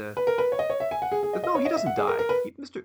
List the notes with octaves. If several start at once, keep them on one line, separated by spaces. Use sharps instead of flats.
B4
A#4
B4
C#5
D#5
C#5
E5
G#5
F#5
G#4
G#4
D#5
D#5
C#5
D#5
E5
F#5
G#4
A#4
A#4
B4